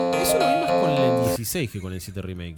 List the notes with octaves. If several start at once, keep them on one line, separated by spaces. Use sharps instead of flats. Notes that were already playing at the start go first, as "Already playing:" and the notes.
Already playing: F2 F5
D#3
D#5
C#4 F5
F2
F2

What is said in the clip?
Eso lo vi más con el 16 que con el 7 Remake.